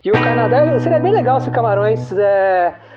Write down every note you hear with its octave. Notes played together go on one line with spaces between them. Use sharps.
B2 D#4 G4 B4